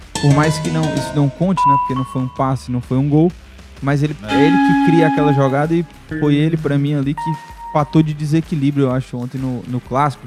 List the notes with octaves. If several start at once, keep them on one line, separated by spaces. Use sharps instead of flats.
A5
D#3
B4
B3
D#4
C3
B5
C#6
C#4 G#5
D#3
A#5